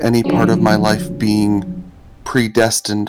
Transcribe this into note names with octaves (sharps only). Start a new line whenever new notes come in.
D3 F3 F#3 C#4